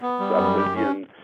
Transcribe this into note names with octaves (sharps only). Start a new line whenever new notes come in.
B3
G3
F#2
G4
C#4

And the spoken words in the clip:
zu absolvieren,